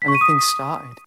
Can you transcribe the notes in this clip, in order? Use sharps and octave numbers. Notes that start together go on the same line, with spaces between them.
B6
C#6
D#7
D#6